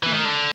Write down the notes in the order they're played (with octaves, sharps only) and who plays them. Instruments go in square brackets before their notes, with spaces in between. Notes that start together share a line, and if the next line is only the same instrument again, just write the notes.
[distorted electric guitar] E3
D#3
D3